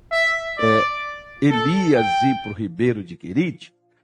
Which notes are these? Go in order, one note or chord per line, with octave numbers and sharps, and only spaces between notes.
E5
D5
A4
G5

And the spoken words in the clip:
é, Elias ir para o ribeiro de Querite,